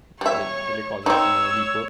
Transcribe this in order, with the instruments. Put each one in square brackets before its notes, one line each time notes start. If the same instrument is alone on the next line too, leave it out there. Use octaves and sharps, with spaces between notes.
[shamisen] G3 E5 [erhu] C#5
[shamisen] C4 D#4 [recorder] C#5 [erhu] E6